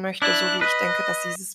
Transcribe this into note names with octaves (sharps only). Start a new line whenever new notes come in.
D4 E4 F#6
B4 D#5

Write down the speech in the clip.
möchte, so wie ich denke, dass sie es